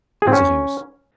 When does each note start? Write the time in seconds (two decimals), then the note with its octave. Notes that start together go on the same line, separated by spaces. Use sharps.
0.22 G#4
0.27 C4
0.33 C#4